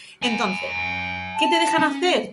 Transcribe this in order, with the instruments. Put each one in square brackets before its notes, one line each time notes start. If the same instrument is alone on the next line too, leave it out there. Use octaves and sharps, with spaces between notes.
[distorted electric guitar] F#5 G#5
[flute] A5
[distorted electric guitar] C#4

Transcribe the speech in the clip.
Entonces, ¿qué te dejan hacer?